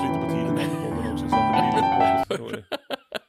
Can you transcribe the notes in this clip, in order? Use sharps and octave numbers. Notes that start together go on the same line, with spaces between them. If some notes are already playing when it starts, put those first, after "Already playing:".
Already playing: F#2 G5 B5
E3
E3
D3
D3
E2
D3
A2 G5 B5
E3 F#5 A5
F#2 A5
G5
F#2 F#5
E5 G5